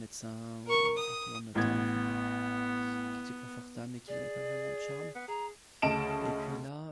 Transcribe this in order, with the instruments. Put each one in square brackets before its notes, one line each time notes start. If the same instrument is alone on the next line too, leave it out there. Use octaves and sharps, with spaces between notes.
[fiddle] A#4 C#6
D#6
[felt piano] A1 G#6 [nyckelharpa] B3
[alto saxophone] G#4 [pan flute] D5
[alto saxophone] B3
[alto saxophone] G#4 [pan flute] A#5
[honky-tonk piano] D2 C#3 D#5 A5 D7 E7